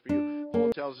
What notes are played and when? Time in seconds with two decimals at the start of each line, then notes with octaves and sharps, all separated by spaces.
0.09 D4
0.54 A#3